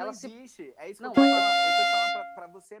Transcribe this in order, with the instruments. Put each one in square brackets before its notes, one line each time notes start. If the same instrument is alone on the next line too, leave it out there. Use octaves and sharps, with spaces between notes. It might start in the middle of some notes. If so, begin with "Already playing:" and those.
[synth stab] C#4 [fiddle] F5